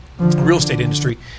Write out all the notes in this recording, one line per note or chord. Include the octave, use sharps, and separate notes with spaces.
D3 F3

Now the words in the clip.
real estate industry,